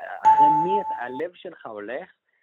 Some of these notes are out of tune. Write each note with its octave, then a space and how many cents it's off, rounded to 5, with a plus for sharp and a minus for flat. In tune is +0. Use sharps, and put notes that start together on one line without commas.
A5 -15